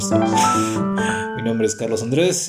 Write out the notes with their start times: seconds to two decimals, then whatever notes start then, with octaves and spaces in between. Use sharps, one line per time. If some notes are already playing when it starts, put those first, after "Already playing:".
Already playing: G3
0.11 A2 E5
0.22 G5
0.33 B3 A5
0.44 E6
0.54 A2
0.76 G3
0.98 A3 G6
1.09 F#6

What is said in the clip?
esta. Mi nombre es Carlos Andrés